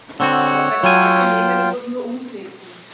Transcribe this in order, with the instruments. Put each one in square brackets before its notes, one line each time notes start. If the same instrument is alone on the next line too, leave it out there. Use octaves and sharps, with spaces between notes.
[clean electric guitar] D3 C4 F#4 [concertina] C#5 F#5 E6
[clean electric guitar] F#3 G#5 [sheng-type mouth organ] F4 G5